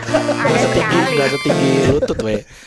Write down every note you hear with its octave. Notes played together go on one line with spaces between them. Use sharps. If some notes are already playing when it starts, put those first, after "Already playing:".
A#2 D4
B2 A3 C4
C3 F#3 C4
C6 D6
D#3 F3 A3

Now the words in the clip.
Gak setinggi gak setinggi lutut we.